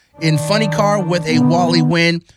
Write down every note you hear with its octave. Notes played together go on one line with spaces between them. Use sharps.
D#3 D4
A#2 D#3 B3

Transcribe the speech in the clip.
in Funny Car with a Wally win